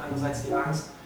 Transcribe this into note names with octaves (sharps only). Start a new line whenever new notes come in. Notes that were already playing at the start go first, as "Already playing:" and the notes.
G2 C3 C#4
D2 A#2
D#4 F#4 C#5 F5
D#3